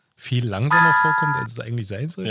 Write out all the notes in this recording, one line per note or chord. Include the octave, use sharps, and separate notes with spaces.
A5 B5 D#6 F6 G#6 A6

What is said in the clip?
viel langsamer vorkommt, als es eigentlich sein sollte?